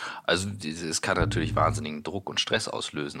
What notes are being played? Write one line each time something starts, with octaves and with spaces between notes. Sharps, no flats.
A#1 G#2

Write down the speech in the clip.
Also es kann natürlich wahnsinnigen Druck und Stress auslösen.